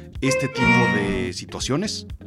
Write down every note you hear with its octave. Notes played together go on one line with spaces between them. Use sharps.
C5
B2 F#3 A#3 A#4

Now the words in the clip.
este tipo de situaciones?